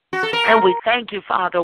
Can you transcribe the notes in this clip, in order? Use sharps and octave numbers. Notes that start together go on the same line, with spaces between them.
F#4
A4
A#4